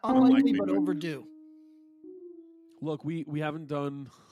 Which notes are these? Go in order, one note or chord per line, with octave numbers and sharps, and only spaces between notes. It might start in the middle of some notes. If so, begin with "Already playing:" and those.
C4
C#4
D4
D#4
F#4
F4
E4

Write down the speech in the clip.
unlikely, Unlikely, but but- overdue. Look, we we haven't done